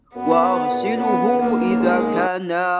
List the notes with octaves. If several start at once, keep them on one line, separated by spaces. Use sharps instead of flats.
F#2 B3
G#2
A#2
C#3 B3
E3
D#3 A#3
C#3
D#3 G#3